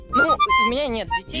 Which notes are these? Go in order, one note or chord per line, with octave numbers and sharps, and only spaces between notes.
D#6
F6
D#6
D6
C6
A#5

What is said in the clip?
Ну, у меня нет детей.